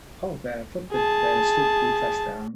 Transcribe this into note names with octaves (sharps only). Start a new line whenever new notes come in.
G#4 A5